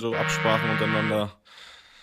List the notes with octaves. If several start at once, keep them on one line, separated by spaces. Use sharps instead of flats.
D#3 F#3